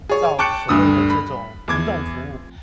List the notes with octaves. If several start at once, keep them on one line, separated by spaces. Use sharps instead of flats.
G#4 C#5
G5 A5 C#6 D6 F#6 C#7
D2 G2 D3 D#6 E6
B5
E2 D6 G#6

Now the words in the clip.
到所谓的这种移动服务，